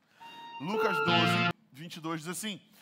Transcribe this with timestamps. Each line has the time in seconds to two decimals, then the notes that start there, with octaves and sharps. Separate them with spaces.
0.23 A#5
0.74 A4 E6 F6
1.08 A#2 F3